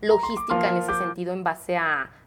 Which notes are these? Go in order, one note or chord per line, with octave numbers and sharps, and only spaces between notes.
A#5
C6
D6
F3 A#3 F4 C6 F6
D6 G6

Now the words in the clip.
logística en ese sentido en base a